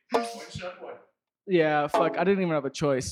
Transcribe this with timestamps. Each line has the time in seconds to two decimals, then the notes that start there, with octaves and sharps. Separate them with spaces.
0.14 A#4 D5 F5
1.94 C#3 E3 A3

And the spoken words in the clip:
yeah, fuck, I didn't even have a choice.